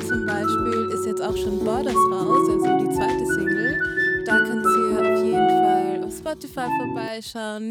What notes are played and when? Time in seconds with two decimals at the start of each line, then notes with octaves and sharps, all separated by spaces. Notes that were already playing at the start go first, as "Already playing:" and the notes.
Already playing: E3 F#3 A3
0.09 F#6
0.26 E3 F#6
0.43 E6
0.49 A3
0.60 F#3
0.93 F#3
1.27 F#3
1.50 F#3
1.61 A3
1.94 F#3 C#6
2.20 E3
2.29 F#3 C#6
2.61 C#3 F#5
2.90 E3
2.96 F#3 A5
3.29 E3 F#6
3.39 F#3
3.46 A6
3.49 E3
3.57 F#3
3.63 A6
3.67 E3
3.80 F#6
3.96 F#3 A6
4.30 A3 F#6
4.64 F#3 E6
4.90 A3
4.97 F#3 E5
5.31 E3 F#5
6.56 E3
6.62 B5
6.66 C#3 A5
6.84 B2